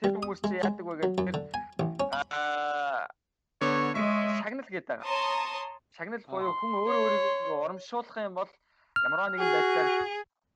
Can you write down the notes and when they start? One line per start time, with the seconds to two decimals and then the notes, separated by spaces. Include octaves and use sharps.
0.04 G3
0.23 D#6
0.44 G#3
0.63 G#3
1.03 F#3
1.18 F#2
1.34 D3
1.54 G#5
1.80 A1
2.00 C#4
2.13 B5
3.61 D3 B3 C#5 D6
3.95 G#3 C#5 D#5 E5 C#6
5.05 C#5 A5 A#5 C6 D#6
6.41 C6
6.87 C#5
8.96 F6
9.39 F#4 G#4